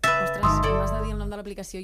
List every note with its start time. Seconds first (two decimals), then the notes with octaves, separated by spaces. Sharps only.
0.04 C#3 B4 E5 A6
0.43 G1 D#3 F3 G#3 C6 D#6 E6
0.63 E4 A4 D5